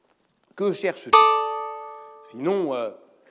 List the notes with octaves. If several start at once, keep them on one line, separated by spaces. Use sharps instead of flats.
A4 D5 D6 D#6